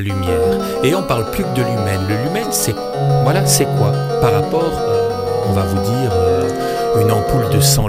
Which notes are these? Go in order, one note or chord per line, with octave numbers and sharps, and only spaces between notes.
C4
A#2
G3
E4
C4
C#4
A3
B2
F#3
C#4
A3
D4
B3
E3
G#3
D4
B3
C#3
B3
C#3
F#3
C#3
B3
D#4
A#3
D3
F#3
D#4
A#3
D#4
B3
E3
G3
D#4
B3
D#4
A#3
C3
F3
D#4
A#3
E2
F3
E2
C#3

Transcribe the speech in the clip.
lumière. Et on parle plus que de lumen. Le lumen, c'est voilà, c'est quoi? Par rapport, euh, on va vous dire, euh, une ampoule de 100